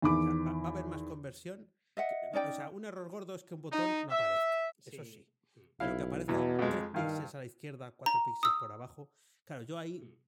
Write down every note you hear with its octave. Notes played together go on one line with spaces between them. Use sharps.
E2 D#3 B5 D6
D#5 E5 F#5
C#4 D#4 D5 G5
D#4
E5
B1 E4 F5
E2 B2 E3
F2 G#3
G2 D#3 F5
A#5
D#6 E6